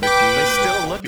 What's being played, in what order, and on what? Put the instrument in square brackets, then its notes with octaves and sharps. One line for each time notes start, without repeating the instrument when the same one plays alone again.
[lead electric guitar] B4 [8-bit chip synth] G5 D6